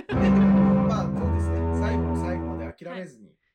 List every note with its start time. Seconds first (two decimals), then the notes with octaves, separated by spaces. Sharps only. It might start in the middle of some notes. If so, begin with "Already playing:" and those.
0.11 C2 F2 D3 E3 G3 C4
1.15 E2